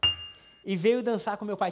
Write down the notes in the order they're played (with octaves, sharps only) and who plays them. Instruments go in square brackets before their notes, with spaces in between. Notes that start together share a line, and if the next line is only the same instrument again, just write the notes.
[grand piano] F7